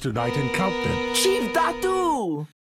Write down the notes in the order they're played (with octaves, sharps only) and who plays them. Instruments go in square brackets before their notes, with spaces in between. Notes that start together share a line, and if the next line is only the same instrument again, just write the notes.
[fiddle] B3 A#4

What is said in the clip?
tonight and count them. Chief Datu!